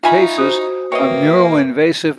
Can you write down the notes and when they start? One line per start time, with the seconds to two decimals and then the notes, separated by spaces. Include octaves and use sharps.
0.03 D#4 F4 E5 F5 G#5 B5 C#6
0.38 F#4 C5 D#6
0.92 A#3 B4 C#5 D#5 E5 G5